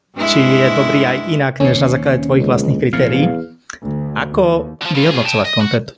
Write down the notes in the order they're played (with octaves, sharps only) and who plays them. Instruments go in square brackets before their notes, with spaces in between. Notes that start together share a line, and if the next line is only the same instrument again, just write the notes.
[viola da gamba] G2 G#3 E4
[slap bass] D#2 C3 [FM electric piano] C#4
[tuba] C#2
[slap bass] A#1 G#2 C3 [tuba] E2 [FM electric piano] F5
[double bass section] D2
D#2
[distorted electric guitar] D3 F3
C#3 F4
F4 G#4
G5 A5
D#5
F#4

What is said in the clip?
či je dobrý aj inak, než na základe tvojich vlastných kritérií. Ako vyhodnocovať content?